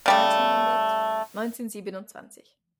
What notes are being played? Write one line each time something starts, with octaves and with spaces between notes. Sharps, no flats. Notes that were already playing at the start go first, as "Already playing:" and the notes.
C#3 G3 A3